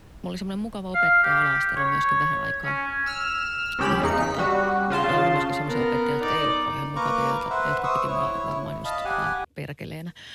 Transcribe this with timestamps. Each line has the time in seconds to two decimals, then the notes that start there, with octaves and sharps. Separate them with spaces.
0.95 F5
1.23 G4
1.77 C#5
2.64 C#4
3.06 E6 F6
3.79 C#2 C#4 G4 B5 E7
4.00 E2 C#3 D#4 C#7
4.20 B6
4.38 G3 F#4
4.90 C#3 F4 A5 C6
5.66 B3 A#4
6.22 D#4 D5
6.96 A#3 A#4 B4 A#5 C#6 D6
7.50 B4 C5 E5 F#5
7.84 C5 C#6 D#6 E6
8.08 E4 C#5
8.85 D#5 F5 A5 B5
9.05 G4 F#5 G#5